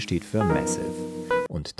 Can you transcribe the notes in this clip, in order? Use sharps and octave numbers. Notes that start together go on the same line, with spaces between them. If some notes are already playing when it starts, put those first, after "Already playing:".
Already playing: G#3 D#4
G#4
F#2 F3 B3 D#4 A#4
B4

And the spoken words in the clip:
steht für Massive und